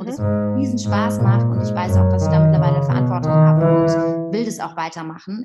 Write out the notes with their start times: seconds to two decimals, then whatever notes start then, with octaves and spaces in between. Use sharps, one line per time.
0.18 G#2
0.85 G#2
1.19 A#2
1.53 G#2
1.87 F#2
2.21 D#3
2.55 C#3
2.89 B2
3.23 D#3
3.57 E3